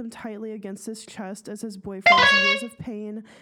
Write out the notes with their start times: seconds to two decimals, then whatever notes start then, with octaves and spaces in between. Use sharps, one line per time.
2.07 F5
2.12 C6
2.18 B4
2.23 C#5